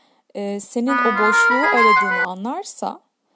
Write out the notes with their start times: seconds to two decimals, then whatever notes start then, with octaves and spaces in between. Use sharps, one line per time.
0.89 B3
1.15 F4
1.32 A#4
1.50 B5
1.63 G#4
1.77 C6
1.96 F#5
2.10 B4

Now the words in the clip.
e, senin o boşluğu aradığını anlarsa,